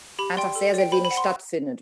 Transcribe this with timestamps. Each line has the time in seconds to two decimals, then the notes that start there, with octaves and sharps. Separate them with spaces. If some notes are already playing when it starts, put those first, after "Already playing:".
0.19 G4 B5
0.37 D5 G5 C6
0.56 A4
0.74 D5 G5
0.92 C5 B5
1.05 B5
1.11 F#5
1.17 C6